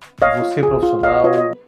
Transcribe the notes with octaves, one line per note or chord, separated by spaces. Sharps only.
C#5 D#5 F5
F4
G#4
F4
C#5 D#5 F5
F4 C#5 D#5
D#5